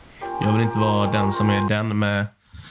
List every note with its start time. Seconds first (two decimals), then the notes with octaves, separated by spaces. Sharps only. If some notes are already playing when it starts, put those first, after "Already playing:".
0.21 A#3 C#4 F4 G4
0.42 G4
0.63 A#4
0.77 C5
0.92 C#5
1.05 G#3 C#4 F4 G4
1.19 A#4
1.33 C5
1.47 C5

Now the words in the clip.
Jag vill inte vara den som är den med